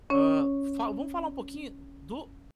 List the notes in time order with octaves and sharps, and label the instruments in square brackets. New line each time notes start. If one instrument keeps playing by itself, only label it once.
[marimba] C#4 C#5